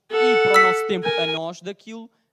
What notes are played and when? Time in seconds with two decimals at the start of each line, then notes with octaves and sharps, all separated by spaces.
0.11 A4 F#5
0.54 E6 B6
1.03 A#4 G#5